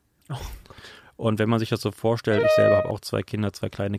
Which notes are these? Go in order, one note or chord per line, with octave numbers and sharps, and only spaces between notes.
E5
A#4
D#5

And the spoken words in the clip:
Oh und wenn man sich das so vorstellt, ich selber habe auch zwei Kinder, zwei kleine